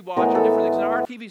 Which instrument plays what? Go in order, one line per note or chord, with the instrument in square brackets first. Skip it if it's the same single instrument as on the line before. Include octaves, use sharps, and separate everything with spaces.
[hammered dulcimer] A2 E3 G#3 B3 A#4
A4